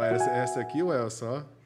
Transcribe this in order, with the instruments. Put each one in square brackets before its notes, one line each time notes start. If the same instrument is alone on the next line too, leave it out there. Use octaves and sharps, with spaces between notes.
[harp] E5
F#4
G#5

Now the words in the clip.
Essa, essa aqui, o Elsa, ó.